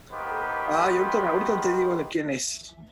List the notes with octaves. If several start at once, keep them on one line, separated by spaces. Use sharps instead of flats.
D#2 D#3 A#3 B3 G4 C5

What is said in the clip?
Ay, ahorita, ahorita te digo de quién es.